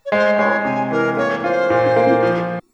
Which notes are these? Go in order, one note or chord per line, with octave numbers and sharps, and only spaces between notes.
C#5
G#3 C5
G#3 C#5
C3 G#5
E3 A#4
A#3 C#5
F4 C5
A#2
A#3
F3